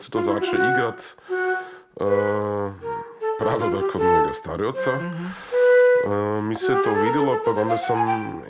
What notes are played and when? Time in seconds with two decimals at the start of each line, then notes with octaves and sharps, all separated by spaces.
0.14 F4
0.27 E4
0.40 F#4
0.46 F4
0.53 F#4
1.29 F#4
2.05 B4
2.82 A#4
3.21 A4
3.40 A4
3.59 F4
3.79 G4
3.98 A4
4.74 C5
5.51 B4
6.61 F#4
6.72 G4
6.83 G#4
6.93 A4
7.05 A#4
7.17 A4
7.30 A4
7.43 A#4
7.56 C5
7.69 F5
7.82 F#5
7.94 G#5
8.07 G5